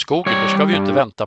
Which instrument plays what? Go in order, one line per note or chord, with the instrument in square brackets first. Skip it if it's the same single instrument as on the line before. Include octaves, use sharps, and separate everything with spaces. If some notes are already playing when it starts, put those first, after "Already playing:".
[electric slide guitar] G3 C#5
G2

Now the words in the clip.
skogen, då ska vi inte vänta